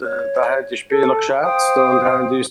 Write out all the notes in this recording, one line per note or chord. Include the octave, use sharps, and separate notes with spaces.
C#5
A4
C5 F5 G5 D#6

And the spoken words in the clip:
äh, da haben die Spieler geschätzt und haben uns